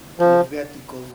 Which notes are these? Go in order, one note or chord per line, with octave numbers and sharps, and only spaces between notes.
F3